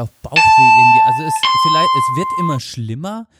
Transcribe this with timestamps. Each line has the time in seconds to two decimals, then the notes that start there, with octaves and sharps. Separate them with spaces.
0.37 A5
1.45 C6